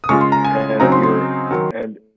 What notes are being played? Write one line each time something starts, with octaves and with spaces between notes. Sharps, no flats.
D#6
C#3 G#3 C#4 F4 C#6
C6
A#5
G#5
C#3 F#3 C4 D#4 A#5
C6
C6
D#3 F#3